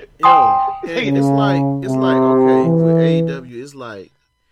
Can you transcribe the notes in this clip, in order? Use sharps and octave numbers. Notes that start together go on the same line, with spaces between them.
G5 G#5 C6 D#6
C#3
C3
E3